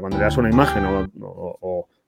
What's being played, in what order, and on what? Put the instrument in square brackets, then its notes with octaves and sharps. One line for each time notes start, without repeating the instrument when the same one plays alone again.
[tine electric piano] D2 [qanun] C#4 E4 G5
[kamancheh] G4 G5 [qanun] G#4 A#4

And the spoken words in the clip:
Cuando le das una imagen o,